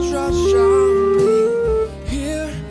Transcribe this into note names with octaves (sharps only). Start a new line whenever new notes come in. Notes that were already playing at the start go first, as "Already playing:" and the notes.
Already playing: F4
G4
A4
A#4
A4